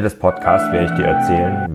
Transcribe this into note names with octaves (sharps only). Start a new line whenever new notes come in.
E3 A3 D4 F#5
E5
F#5
B2 A3 C4 F#5
G5
F#5